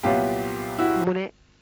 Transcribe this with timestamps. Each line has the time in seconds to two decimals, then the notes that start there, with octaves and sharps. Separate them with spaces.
0.03 C2 A#2 F#3 B3 F4 G4
0.78 E4 F#4